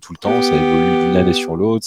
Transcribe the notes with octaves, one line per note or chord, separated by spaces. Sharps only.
B3 G4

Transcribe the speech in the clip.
tout le temps. Ça évolue d'une année sur l'autre.